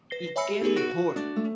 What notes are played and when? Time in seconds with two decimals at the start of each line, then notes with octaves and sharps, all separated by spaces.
0.10 B4 A#6 C7 G7
0.36 C#5 E5 G#5 B5 E6 C#7
0.49 G4
0.62 B3 D#4 G4 G#4 A#4
0.77 D7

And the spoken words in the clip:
Y qué mejor